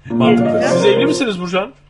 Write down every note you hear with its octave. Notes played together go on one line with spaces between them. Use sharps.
A#2
F3 F5
D5
F3 D#5
C3 D5
C5
C3 A#4
F3 C5